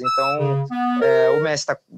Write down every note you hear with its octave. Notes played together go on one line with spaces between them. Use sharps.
E6
C#3
B3
A#4